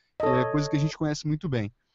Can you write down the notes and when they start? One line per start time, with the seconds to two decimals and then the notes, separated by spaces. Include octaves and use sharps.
0.20 D#5
0.23 A4
0.27 C#5